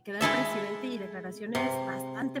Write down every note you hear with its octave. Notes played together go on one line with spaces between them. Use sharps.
G#3 E4 A4 E5
C3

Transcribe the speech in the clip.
que da el presidente y declaraciones bastante